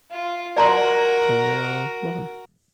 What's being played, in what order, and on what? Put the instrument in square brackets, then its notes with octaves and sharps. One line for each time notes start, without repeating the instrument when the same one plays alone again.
[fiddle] F4
[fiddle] F#4 A#4 [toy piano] D5 A#5 C6